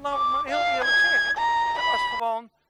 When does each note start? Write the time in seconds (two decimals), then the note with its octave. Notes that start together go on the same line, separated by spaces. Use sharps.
0.13 D6
0.49 F5
0.85 G#6
1.38 A#5
1.79 B5